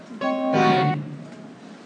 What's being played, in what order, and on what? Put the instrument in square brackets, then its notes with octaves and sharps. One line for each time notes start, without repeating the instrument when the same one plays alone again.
[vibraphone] C4 D#5 G5 [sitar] C#5
[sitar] D#3 F3 G3 [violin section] F#4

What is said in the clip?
Ok.